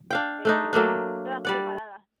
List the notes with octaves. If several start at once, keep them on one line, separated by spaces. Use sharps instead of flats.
D4 F5 G5
A3 D4 D#4
F#3 A3 A#3 D4
G3 D5 F#5